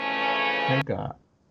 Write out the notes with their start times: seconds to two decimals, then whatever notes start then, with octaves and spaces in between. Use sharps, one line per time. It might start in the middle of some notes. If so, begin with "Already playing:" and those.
Already playing: F2 C#3 E3 A3 C#4
0.21 C#5